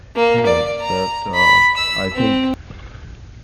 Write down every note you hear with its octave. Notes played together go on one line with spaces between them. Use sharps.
A#3
D5
A#5
B5
E6
C4